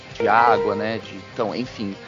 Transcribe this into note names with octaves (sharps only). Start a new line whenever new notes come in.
A#4
G5
B5
A#4